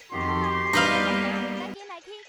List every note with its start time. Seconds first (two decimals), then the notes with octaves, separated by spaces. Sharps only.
0.11 F2 D#3 F#4 G4 C6
0.73 G3 B3 D#4 B4 F5 G6
1.05 A#3